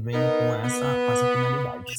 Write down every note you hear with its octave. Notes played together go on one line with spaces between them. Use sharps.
B3 D#4 A#4
B3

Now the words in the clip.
vem com essa, com essa finalidade.